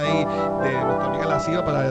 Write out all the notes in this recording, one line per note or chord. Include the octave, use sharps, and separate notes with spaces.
G2 E3 G3 D5
D5
E5
C5
G2 E3 G3 B4
A4
B4
G4
B4
D5
E5
A2 G3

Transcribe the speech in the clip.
ahí de nuestra amiga La Ciba para